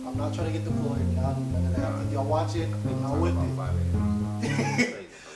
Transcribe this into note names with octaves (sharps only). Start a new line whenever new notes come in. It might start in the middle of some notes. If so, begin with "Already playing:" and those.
Already playing: C4
G#2
G#2
C3 A#3
F2
C3
F2
G#2 C#4
G#2
G#2
G#2
C3 C4
F2
C3
F2
G#2 G#3
G#2
C#3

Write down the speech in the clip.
I'm not trying to get deployed. None, none of that. Nah. If y'all watch it, I think I'm I'm not with about it. 5 a.m. So.